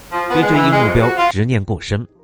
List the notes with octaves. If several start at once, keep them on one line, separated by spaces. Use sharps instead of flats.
F3
B3
G#3
E3
G#3
F2
F#4
F4